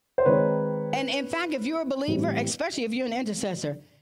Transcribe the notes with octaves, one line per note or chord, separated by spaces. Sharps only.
C5
D#3 G#3 C4 D#4 B4 C#5
A2 E3 G3 C4 E4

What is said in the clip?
And in fact, if you're a believer, especially if you're an intercessor,